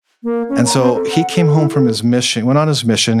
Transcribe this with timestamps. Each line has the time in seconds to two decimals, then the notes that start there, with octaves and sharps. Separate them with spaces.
0.24 A#3
0.49 C#4
0.66 A#5
0.80 C4
0.94 A4
1.12 F#5
1.35 A4
1.56 E4
1.73 A4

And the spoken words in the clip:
And so he came home from his mission, went on his mission.